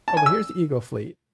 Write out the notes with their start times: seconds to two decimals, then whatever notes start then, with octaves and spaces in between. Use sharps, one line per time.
0.08 A5
0.17 G#5
0.26 E6